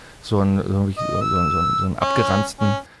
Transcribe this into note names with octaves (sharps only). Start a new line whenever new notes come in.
D#5
E6
C#4
C#4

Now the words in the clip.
so einen, so, einen- so, einen- so, einen- abgeranzten